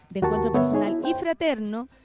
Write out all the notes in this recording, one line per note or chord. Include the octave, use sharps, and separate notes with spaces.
D#2 F#4 G4 A#4 A5 C#6
G2 D3 B3 C#5 E5
D#4 G#4 C#5
E4
C5 G5